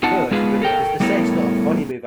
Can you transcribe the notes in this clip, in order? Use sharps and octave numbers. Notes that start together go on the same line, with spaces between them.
B3 D#4 F4 F#5 A5
G#3 B3 F4 G#4 B4 F5
A4 A#4 G5
G3 A3 B3 E4 A#4 C#5